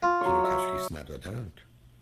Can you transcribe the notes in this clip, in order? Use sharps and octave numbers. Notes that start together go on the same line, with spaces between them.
F4
F#3 C#5
E5